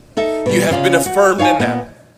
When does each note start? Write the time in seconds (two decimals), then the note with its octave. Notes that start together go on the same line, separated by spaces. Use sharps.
0.17 D#4 A4 E5
0.46 B2 G3
0.70 C#3 C#4 F4 D5
1.06 F#4
1.38 D#4 C#5 F5 G#5 A5
1.60 A#2 B3